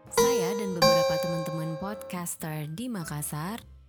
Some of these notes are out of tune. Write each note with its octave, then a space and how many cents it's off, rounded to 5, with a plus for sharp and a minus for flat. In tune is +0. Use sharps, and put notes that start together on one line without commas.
A#4 +15 B5 +0
C5 +45 G5 +0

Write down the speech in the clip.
Saya dan beberapa teman-teman podcaster di Makassar